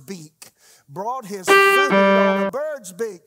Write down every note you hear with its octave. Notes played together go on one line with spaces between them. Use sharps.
G4
G3